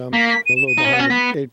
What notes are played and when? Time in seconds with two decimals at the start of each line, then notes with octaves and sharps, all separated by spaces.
0.14 A#3 B6
0.30 B6
0.46 D#7
0.57 E7
0.68 D#7
0.78 D#4
0.85 C#4
0.93 B3
0.99 C#4
1.04 A#6
1.10 B3 B6